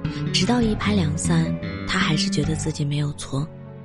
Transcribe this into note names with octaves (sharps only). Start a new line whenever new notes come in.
D3
F#3
C3
D1
F#2
E2
G2
G3
G1